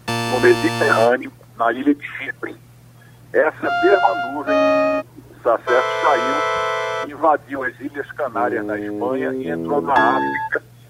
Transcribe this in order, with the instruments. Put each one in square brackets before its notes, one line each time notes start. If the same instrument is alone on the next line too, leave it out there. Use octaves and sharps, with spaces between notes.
[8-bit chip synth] A#2 A#3 A5
[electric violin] F5
C#4 D#5
[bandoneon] A4 B4 C5 E5 C6 D6
[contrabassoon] G#2
C3
E2
[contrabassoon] C#2 [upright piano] A5 G#6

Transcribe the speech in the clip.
no Mediterrâneo, na ilha de Chipre. Essa mesma nuvem, tá certo, saiu, invadiu as Ilhas Canárias na Espanha e entrou na África,